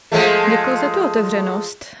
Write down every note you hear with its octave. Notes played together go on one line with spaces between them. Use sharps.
F3 G#3 A3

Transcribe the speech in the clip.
Děkuji za tu otevřenost